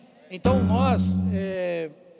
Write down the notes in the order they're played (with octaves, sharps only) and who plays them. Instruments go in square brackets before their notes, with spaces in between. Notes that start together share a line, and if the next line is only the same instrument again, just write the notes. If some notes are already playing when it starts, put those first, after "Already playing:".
[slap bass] F#2 G3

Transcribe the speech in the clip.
Então nós é,